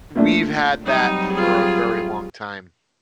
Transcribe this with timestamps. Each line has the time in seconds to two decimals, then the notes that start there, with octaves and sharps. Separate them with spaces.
0.15 A#2 A3 D4
0.86 F#3 G3 C4 D#4
1.33 F4 G#4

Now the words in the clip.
We've had that for a very long time.